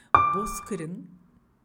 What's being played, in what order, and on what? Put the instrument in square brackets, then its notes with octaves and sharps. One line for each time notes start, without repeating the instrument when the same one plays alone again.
[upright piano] D6